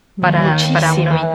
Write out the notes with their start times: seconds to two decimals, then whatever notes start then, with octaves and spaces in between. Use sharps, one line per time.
0.23 D#2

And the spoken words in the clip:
para, para uno mismo.